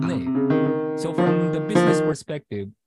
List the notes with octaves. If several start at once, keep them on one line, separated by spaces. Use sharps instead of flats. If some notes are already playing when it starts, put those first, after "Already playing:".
Already playing: C3
C3
C#3
D#3
D#3
F3
D#3
F3
D#3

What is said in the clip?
na Ah. eh. So from the business perspective,